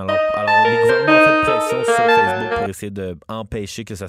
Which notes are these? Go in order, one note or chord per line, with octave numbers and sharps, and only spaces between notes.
D#5
A5
A#4
C5
D#4
A4
A#4
A#3
A5
F#3
A#3